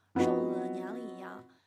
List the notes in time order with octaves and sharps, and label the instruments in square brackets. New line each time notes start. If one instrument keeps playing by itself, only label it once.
[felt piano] F3 B3 C4 D#4 F#4